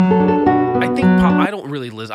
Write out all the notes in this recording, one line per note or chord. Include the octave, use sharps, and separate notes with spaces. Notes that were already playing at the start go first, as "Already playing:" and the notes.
Already playing: F#3
A4
D4
A4
B2 F#4
B3
F#3
D4